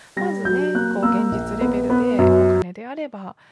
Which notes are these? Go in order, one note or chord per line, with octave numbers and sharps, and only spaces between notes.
G3 A#6
F#3 G6
A#3 F#6
A#3 E6
A#1
B3
B3
F#2